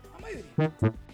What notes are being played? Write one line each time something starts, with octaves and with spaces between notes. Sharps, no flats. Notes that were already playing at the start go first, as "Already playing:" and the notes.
D#3
A2